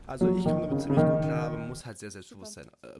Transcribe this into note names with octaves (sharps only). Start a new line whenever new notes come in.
F#3
D#3
C#3
C#3
D#3